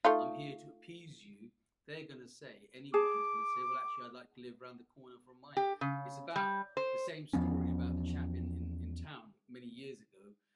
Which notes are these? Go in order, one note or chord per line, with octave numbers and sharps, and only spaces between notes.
A3 D#4 F4
G#4 A5 D6
G4
C#3
G3
C5
E2 F3 B3 C#4